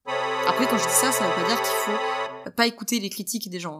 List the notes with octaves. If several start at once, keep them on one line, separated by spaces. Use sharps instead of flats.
C3 C4 A4 C#5 B5 D#6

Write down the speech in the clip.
Après, quand je dis ça, ça veut pas dire qu'il faut pas écouter les critiques des gens.